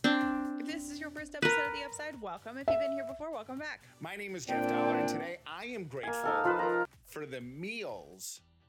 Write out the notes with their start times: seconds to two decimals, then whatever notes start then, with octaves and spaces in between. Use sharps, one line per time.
0.04 C4 D4
1.42 A#4 B4
2.68 E5
4.49 A#2 C4 D4 G5
6.03 A#3 G#5
6.24 D#4 A4 F5
6.44 F3 F4 B4 A5
6.59 A#4 A#5